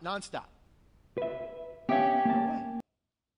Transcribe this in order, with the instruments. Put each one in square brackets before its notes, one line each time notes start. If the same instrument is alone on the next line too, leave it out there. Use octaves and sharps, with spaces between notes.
[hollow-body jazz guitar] B4 E5
[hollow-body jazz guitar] B3 E5 F5 [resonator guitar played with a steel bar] C#4 G4
[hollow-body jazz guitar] A#3 A5